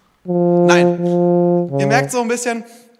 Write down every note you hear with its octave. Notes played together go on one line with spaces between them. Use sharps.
F3
F3
C#3